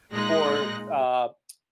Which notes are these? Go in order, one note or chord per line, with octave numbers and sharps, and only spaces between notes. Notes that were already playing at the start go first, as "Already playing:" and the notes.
A#2 G#3 D#4 F#6 A#6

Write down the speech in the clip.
for uh,